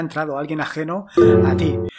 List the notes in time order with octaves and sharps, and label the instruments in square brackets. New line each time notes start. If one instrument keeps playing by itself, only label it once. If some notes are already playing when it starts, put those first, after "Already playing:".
[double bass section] F#2 A2 F#3 [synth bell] F4 A4